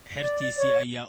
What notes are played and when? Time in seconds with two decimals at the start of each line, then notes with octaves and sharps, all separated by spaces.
0.21 D5
0.58 C#5